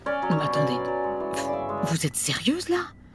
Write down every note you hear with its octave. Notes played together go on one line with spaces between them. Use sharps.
C#4 D5
F#3
C#5
B2
B2 D5
C#4
F#3
G#3
E3
C#3
D5
C#3 E5
G#3
D5